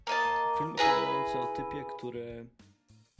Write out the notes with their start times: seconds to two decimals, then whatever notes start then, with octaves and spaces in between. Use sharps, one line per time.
0.07 A#3 D#5 A5
0.77 E4 G#4 B4 A#5